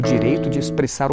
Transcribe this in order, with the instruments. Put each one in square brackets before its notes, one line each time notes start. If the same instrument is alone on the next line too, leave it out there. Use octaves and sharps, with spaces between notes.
[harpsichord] A2 [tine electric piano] E3 B3 D#4